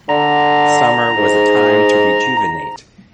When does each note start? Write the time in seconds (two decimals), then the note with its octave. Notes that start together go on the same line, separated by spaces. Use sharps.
0.09 D3 A#5
1.17 G#2